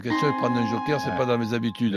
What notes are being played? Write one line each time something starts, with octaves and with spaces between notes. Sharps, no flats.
C4 D#4 G#5 C6 A#6